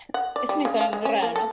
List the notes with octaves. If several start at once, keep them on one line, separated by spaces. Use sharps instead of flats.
F#5
D5
G3
C#3
F5
G#3
C#4
A#3
A4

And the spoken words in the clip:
es una historia muy rara, ¿no?